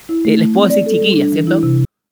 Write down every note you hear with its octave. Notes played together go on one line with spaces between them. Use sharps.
E4
A3
A3
C4
D5
A4
G3
D4
E3
E4
C3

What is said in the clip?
eh, les puedo decir chiquillas, ¿cierto?